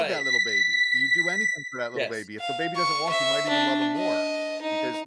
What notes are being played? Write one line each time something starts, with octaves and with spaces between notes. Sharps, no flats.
B6
F5
C#6
E5
D4
D#5
D#4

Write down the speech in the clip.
right. that little baby. You do anything for that little yes. baby. If the baby doesn't walk, you might even love him more because